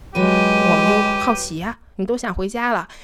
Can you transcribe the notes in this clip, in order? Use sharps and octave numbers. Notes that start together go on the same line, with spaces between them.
F#3 G#3 G4 B4 D#7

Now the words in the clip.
我们就好奇呀，你都想回家了，